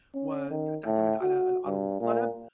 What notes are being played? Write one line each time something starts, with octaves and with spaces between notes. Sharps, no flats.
C#4
D#3
A2
F#4
G2
A#2